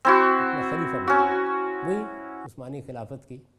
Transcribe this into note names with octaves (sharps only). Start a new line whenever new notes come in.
C4 E4 F#4
C#4 F#4